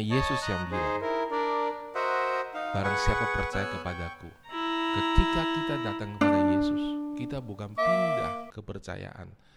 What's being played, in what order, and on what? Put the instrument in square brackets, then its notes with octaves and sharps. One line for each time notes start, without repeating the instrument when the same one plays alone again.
[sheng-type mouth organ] C#5 D#5 A5
D#5 A#5 F#6
D#4 G#4 C5
E4 A#4
D4 A#4 D5
F#4 A#4 C5 D#5 E5 F#5
D#4 F5
G#4 B4 F#5 C#6
B3 C#5 G#5 E6 F#6
G5 C#6
[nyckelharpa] E4 A#5
[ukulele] D4
[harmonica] A#3 D6 [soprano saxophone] E5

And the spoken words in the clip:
Yesus yang bilang, barang siapa percaya kepadaku, ketika kita datang kepada Yesus, kita bukan pindah kepercayaan,